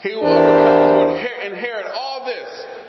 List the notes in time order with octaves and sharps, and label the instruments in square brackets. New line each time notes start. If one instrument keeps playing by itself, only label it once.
[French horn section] E2 E3 D4 G4 A#4 C5